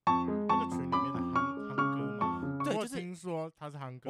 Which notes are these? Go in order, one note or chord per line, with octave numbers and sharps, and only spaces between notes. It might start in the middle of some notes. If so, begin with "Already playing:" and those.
F2 A5 C#6
G#3
F2 A5 C#6
F2
C#4 B5 D6
F2
C#4 C#6 F6
G#3
C#3 C#6 F6
G#3
F2 A5 C#6
C#3
C#6